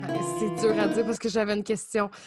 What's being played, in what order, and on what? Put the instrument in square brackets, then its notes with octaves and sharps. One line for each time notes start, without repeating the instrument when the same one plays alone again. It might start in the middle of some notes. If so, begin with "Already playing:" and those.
Already playing: [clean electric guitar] C#3
[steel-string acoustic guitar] E4
[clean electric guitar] E3 [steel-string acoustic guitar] F4
[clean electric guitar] E3
[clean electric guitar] D3 [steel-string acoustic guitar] F4
[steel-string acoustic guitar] E4
[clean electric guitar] A#3 [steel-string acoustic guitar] D#4
[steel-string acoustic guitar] E4